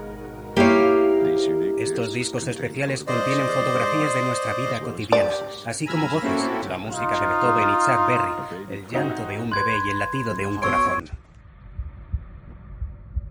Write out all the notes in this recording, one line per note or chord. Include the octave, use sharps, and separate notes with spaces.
A#3 E4 G4 C#5 F5
C5 D5 D#5
G4 D5
G#5 A#5 B5 E6 F6 G#6
A#3 C4 C#4 E4 F#4 A4
D#4 F4
C4 D#4 F#4
B4 C6 F#6 G#6
B2 C#5 C6 C#6 E6 D7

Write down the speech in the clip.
Estos discos especiales contienen fotografías de nuestra vida cotidiana, así como voces, la música de Beethoven y Chuck Berry, el llanto de un bebé y el latido de un corazón.